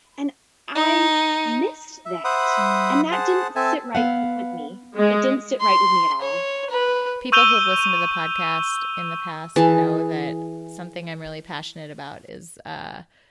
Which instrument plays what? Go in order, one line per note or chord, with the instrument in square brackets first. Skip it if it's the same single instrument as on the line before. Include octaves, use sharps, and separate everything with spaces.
[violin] D#4
[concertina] E5
C5 E5 F#5 B5 D#6
G#4 C5 F#5 A5
C4 A4 E5 G#5 A5
[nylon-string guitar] B3 F5 F#5
[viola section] G#3
[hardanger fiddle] C6
C#5
B4
[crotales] C#6 E6 G6 D#7 F7 G7
[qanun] E3 G#4 A5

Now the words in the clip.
And I missed that. Mm. And that didn't sit right with me. It didn't sit right with me at all. People who have listened to the podcast in the past know that something I'm really passionate about is uh,